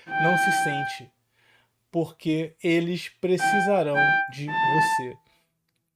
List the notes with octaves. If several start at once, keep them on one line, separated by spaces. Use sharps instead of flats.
G5
G5
G5
A5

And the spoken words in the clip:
Não se sente. Porque eles precisarão de você.